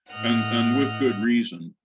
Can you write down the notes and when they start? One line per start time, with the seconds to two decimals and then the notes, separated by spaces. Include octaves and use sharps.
0.12 A2 D#5 F#5 F6